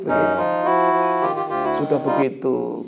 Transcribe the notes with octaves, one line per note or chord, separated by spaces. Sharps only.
F#2 C#4 D#4
F3 D#4 F4
F3 E4 F#4
F3
D#3 F4 G4
F4 G4
D2 F4 G4
E4 F#4
D#3
G3 D#4 F4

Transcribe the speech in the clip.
begitu. Sudah begitu,